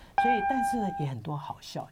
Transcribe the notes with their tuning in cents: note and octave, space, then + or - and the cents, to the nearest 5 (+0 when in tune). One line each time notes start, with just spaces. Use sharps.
G5 +25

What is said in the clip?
所以，但是呢，也很多好笑。